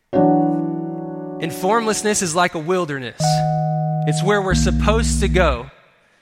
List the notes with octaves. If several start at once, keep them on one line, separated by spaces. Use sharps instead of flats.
E3 F#3 D4 E4 F#4 C#5
D#3 D#5 F#5
B1 D#3 A#3